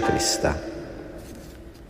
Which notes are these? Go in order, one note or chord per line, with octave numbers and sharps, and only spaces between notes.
F3 D#4 G4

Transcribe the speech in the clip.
Krista.